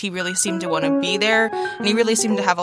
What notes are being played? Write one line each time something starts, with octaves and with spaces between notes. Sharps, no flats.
F#6
E4
C#5
C#4
G#4
G#5
F#4
G6
A#3
G4
B4